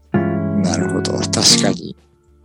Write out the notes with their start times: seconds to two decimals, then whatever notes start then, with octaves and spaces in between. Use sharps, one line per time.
0.14 G2 E3 G#3 C#4 E4 F4
0.81 F#4
1.49 C#2 C#3 F3 A#3